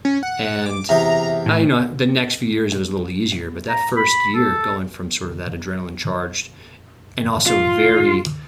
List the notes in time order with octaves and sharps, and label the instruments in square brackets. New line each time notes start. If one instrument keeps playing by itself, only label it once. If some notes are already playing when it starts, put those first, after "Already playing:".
[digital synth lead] C#4
F#5
D6
[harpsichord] E2 C3 D#5 [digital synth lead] A#5
[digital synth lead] A2
[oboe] A#5
B5
A4
[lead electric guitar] F4